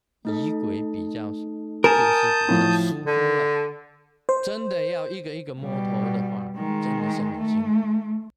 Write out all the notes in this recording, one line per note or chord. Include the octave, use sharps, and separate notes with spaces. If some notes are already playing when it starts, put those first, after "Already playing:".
A3 D#4 A4
A#4 G#5 A5 D#6 G6 E7
A2 F3
D3
C5
B2 G3
D#3 G#3
A3